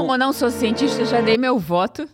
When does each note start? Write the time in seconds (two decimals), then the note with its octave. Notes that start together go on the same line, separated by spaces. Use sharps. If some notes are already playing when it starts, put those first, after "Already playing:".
0.20 F2 D3 A3 A#4
0.57 C5
0.95 D5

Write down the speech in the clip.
como não sou cientista, já dei meu voto.